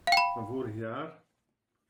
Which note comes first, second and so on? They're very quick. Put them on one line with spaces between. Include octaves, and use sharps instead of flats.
F5 G5 B5